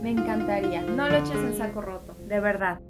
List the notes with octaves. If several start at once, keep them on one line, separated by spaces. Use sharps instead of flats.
D#4 F4
F4
F4
F3
D3 D4
G#3